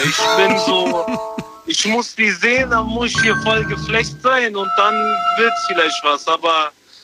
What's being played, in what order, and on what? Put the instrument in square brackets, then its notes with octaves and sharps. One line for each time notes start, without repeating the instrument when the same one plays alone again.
[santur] A3 D#4
[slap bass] B1
[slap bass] D2 G#2 C#3 [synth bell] C#6 G6
[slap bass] C#2 D3 D#3
[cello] F5 [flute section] E6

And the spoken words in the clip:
Ich bin so, ich muss die sehen, dann muss ich hier voll geflecht sein und dann wird's vielleicht was. Aber